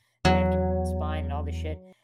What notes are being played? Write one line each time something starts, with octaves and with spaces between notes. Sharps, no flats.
E2 F#3